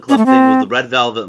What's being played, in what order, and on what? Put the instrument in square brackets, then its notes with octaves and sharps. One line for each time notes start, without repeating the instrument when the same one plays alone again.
[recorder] C#4
A3
C4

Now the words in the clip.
club thing was the red velvet